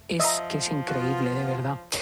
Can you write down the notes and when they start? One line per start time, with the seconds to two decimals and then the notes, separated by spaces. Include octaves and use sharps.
0.20 F3 D#5 E5 A#5
0.88 B3 F4 F#4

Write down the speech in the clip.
Es que es increíble, de verdad.